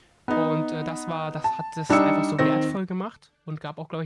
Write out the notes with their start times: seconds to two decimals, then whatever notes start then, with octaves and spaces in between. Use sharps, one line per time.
0.28 B3 D#4
1.44 A5
1.89 G3 D4 D#4 E6 C#7
2.39 D#3 C4 A#6